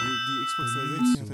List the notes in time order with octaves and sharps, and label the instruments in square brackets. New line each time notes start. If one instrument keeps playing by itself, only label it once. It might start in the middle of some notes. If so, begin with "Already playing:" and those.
Already playing: [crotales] E6 G6 B6 E7
[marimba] B3